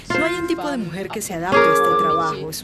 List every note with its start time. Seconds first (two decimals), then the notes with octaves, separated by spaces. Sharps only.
0.10 F4 C5
1.52 C#4 G#4 A#4 D6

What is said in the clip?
No hay un tipo de mujer que se adapte a este trabajo, es